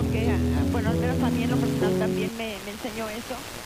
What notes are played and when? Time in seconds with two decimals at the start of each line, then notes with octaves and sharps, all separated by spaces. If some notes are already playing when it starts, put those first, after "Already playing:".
Already playing: E1 D3
0.25 E2
0.56 F#2
0.87 E3
1.18 B3
1.50 C#3
1.81 F#3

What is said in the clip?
Creo que, ah, bueno, al menos a mí en lo personal también me, enseñó eso.